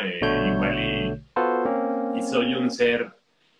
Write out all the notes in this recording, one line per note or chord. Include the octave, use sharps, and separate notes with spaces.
A#1 B2 D3 A3 C#5 G6
B3 F4 F#4 A4 B4 C5
A#3 C4 C#4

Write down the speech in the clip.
Eh, igual y, y soy un ser